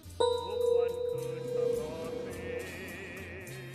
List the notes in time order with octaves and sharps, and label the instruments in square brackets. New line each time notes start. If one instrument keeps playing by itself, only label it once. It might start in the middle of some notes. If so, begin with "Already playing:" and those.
[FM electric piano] A#4 B4